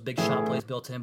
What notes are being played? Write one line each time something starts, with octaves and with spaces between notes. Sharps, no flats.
A2 E3 E4 G#4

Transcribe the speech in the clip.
big shot plays built in.